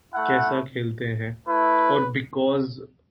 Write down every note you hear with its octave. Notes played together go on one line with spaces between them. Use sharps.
A3 E4 F#5
A3 E4 B4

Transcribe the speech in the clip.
कैसा खेलते हैं। और बिकॉज़